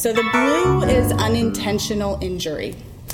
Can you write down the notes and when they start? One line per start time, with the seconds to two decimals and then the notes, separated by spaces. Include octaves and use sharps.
0.15 B5 C#6 E6 A6
0.33 A#4 B4 E5 A5 C#6 D6
0.65 C#2
0.83 G1 D2 A#2 F#4 C#5
1.41 G2
1.71 D2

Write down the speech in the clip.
So the blue is unintentional injury.